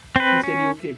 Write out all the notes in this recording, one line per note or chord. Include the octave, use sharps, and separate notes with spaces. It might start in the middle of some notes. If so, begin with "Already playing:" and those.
C4 B4
C#4